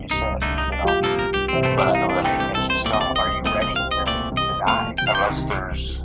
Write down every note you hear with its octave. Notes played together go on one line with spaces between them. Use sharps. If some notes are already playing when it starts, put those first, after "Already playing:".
D#4
D3 A3 D#4
D#4
D4
G4
C3 F3 A#3 A4
A#4
G4
C4
A2 A3 C4
D4
D#4
D4
D3 A3 D#4
G4
A4
C5
A#2 A3 D5
D#5
D5
D#5
A#2 A3 D#5
D#5
F5
D#5
A#2 A3 D5
D#5
A#2 A3 F5
G5
F5
G5
C3 D#3